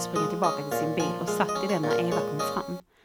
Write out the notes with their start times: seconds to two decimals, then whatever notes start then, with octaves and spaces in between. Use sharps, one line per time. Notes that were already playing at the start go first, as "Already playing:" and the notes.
Already playing: A#2 F3
0.16 G#3 D#5
0.44 C#4 D#5
0.72 A#2 F5
1.00 F3 G#5
1.28 G#3 F5
1.49 D#5
1.55 C#4
1.69 C#5
1.84 A#2
1.91 A#4
2.12 G#3 C#5
2.39 C#4 D#5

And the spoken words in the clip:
springa tillbaka till sin bil och satt i den när Eva kom fram.